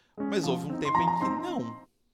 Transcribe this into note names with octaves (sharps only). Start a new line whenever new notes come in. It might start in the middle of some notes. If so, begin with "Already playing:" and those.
G#3 C#4
F3
C4 D#4
C6
F3 A#5
A#5
C4 D#4 C6